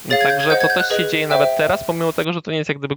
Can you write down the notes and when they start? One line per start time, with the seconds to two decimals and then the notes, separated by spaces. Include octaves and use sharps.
0.10 G#4 C#5 F5 A6
0.21 G#6
0.30 G6
0.40 G#6
0.50 C5 D#5 F#5 G6
0.61 G#6
0.70 G6
0.80 F#6
0.90 G#4 B4 D#5
1.30 C5 E5 G5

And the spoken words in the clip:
Także to też się dzieje nawet teraz, pomimo tego, że to nie jest jak gdyby